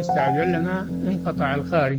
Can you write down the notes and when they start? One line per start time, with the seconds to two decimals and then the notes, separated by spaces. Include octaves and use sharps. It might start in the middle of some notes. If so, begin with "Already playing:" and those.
Already playing: F3
0.09 F#5
0.19 G#5
0.27 F#5
0.40 F1
0.88 F1
1.36 F1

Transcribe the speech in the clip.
استعجل لما انقطع الخارج